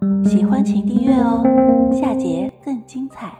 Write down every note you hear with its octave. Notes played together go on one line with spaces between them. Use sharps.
G3
G#3
A#3
C4
A#3
C4
C4
A#3
C4